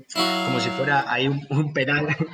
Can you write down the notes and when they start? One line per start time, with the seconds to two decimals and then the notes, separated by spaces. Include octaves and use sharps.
0.16 F#3 E4 F#4 F5